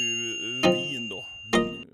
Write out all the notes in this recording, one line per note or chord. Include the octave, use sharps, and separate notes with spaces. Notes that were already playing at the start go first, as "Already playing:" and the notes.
Already playing: F7
F3 C4 D#4
A#3 F4 D#5